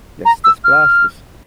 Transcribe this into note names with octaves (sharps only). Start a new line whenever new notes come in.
A#5
E6
F6